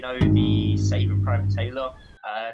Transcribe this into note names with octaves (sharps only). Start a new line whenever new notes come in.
G#1 G2